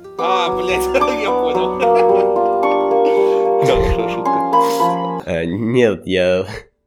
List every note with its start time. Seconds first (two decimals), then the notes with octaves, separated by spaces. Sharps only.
0.19 B3 D6
0.47 F#3
0.73 F#3
1.00 D4 D6
1.28 B3
1.55 F#3
1.82 A#3
2.09 G3
2.36 F4
2.63 D4 C#6
2.91 A#3
3.17 G3
3.45 A#3
3.71 F3
3.99 F4
4.25 C#4 C6
4.52 A#3 B5
4.80 F3 B5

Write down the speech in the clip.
А, блядь, я понял. Хорошая шутка. А, нет, я...